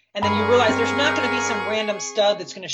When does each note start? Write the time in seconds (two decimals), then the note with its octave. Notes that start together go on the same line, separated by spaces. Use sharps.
0.23 E2 G2 A#2 G#4 A#4 B5 C#6
0.69 C4